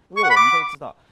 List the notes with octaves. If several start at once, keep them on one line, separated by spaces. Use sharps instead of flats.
C#6
F#5
B5
D6